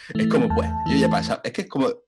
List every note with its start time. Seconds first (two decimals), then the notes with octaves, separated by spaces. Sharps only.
0.15 E3 A3
0.50 E2 A5
0.86 E3 A3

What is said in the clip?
es como, bueno, yo ya he pasado, es que es como,